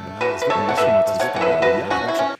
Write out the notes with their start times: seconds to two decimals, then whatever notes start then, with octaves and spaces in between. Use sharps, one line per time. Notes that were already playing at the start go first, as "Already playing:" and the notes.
Already playing: A3
0.21 E3 F#4 B4
0.42 B4
0.50 A3 A4 C#5
0.69 F#5
0.78 E3 B4 E5
1.06 A3
1.20 C#5 F#5
1.35 E3 F#5
1.41 B4 E5
1.62 A3 F#4 B4
1.90 B2 C#4 F#4
2.08 E4
2.19 A3 C#4